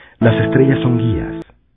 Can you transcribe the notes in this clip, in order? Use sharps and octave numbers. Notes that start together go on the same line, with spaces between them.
E3 A3 E4